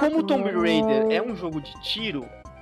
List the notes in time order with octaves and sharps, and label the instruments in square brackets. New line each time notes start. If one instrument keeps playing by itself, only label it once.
[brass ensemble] G3
A3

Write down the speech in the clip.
como o Tomb Raider é um jogo de tiro,